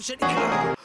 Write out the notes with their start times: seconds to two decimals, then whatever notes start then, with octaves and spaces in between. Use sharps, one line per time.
0.22 E2 F#4 G#4
0.37 A3 A#4 C5
0.52 C3 G#4 A#4